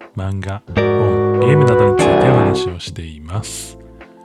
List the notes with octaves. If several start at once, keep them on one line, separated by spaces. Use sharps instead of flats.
G#2 F#4 A#4 D5
B4
C2 E3 D4 G#4